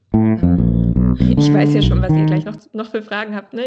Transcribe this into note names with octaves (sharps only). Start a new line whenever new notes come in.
A2
F2
A#1
B1
B1
D3
B1
D#3